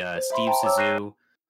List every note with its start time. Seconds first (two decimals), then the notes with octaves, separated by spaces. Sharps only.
0.16 C5
0.30 C5 E5 B5 C6
0.47 C5 G5 A5 A#5
0.62 C#5 D6 E6
0.77 C#6 F#6 G6 A#6 C7 D#7